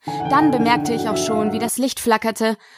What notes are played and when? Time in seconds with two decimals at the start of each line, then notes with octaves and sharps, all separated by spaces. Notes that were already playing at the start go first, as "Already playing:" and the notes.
0.07 D3 G#5
0.20 F#5
0.25 D3 G5
0.41 D3 G#5
0.59 D3 G5
0.76 D3
0.85 F#5
0.94 F#3
1.10 F#3 E5
1.28 F#3 F5
1.45 A3 F#5